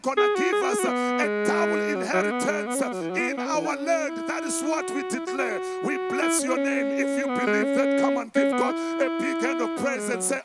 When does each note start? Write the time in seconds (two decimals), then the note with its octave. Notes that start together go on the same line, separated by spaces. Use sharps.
0.17 G#4
0.35 F#4
0.52 G#4
0.62 F#4
0.70 G#4
0.79 F#4
0.88 B3
1.24 G#3
1.95 F#3
2.13 F#3
2.22 G#3
2.31 B3
2.48 G#3
2.67 B3
2.75 C#4
2.84 B3
2.93 F#3
3.01 E3
3.10 F#3
3.19 B3
3.29 C#4
3.37 B3
3.46 C#4
3.55 E3
3.66 E4
3.72 C#4
4.09 E4
4.79 F#4
5.15 E4
5.27 F#4
5.38 F#4
5.51 F#4
6.22 E4
6.39 C#4
6.48 E4
6.56 C#4
7.29 B3
7.47 G#3
7.64 C#4
8.35 C#4
8.52 B3
8.70 E4
9.77 B3
9.96 G#3
10.13 F#3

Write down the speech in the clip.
going to give us a double inheritance in our land. That is what we declare. We bless your name. If you believe that, come and give God a big hand of praise and say,